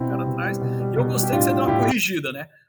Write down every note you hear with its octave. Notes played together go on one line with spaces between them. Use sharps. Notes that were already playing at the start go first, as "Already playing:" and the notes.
Already playing: B2 C4 E4
G3
B2
G3
B2
G3
B2
G3
G4
A2 D4 F4
G3
A2 E4 G4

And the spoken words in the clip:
que o cara traz. E eu gostei que você deu uma corrigida, né?